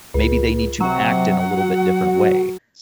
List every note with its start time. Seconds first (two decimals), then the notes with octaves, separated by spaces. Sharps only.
0.14 C#2
0.80 C3 F#3 F#5
1.54 F#4